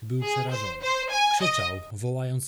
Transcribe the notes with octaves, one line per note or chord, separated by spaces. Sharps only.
G#4
C5
C5
G#5
D#5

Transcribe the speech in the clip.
był przerażony. Krzyczał, wołając